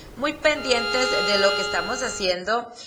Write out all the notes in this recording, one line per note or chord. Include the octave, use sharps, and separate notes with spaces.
G#4 F6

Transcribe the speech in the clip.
muy pendientes de lo que estamos haciendo